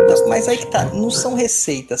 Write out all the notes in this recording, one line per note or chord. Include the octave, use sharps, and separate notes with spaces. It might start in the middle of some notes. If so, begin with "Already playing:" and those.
Already playing: A#4 C5